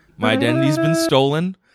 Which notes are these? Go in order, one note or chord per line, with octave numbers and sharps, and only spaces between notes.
B3
C4
C#4
D#4
E4
D#4
E4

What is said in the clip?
My identity's been stolen,